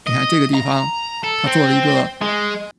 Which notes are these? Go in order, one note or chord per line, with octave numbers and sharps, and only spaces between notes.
D#5
A#5
A4
C4
G#3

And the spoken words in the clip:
你看这个地方，他做了一个